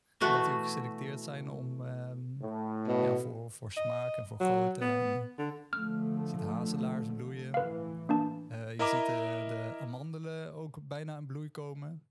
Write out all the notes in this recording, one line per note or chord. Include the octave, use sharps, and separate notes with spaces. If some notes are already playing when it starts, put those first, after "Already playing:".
B2 E3 A3 F#4
A2
B2
D#5
F#3
B3
D3
D3 F3 A3 F6
A2 E3 B4 F5
A#3 D4 A5
E4 A#4 D#5 E5 A#5 D6